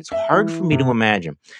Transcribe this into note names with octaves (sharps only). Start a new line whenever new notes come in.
E5
E3
C3